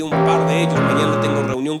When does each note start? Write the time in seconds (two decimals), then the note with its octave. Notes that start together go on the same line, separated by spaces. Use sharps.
0.12 E3 A#3 C#4 E4 G4
0.75 A#2 G#3 C#4